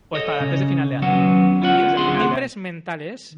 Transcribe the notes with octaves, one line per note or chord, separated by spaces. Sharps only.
A4 C#5 D#5
C#3 C#4
D#2 F#3 B3 C#4 F#5
E4 F4 C#5 F#5
D2 C4 D4 G#4 F#5 C6